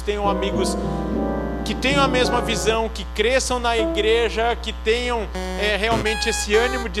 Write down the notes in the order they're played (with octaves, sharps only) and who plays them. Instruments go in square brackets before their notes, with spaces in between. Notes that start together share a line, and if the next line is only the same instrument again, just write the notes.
[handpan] F#3 D#4 B4 C5
G3 G#3 A#3 E4 F4 B4
D#3 G4
A3 A#3 C#4 D4 G4
D3 F3 D4 F#4
F4 G4 G#4 C#5 F#5
[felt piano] E4
[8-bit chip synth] F#3
A2 C3
G#5
G4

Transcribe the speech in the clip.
tenham amigos que tenham a mesma visão, que cresçam na igreja, que tenham é, realmente esse ânimo de